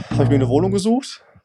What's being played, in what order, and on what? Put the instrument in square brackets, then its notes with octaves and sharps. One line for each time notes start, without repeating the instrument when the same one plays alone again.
[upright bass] A#1 C#3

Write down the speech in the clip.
Habe ich mir eine Wohnung gesucht.